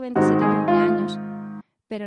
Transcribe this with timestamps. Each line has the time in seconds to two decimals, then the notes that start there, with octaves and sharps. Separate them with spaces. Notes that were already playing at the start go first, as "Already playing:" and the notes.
0.15 G#2 D#3 G#3 C4 F#4
0.42 G#3 G#4
0.68 F4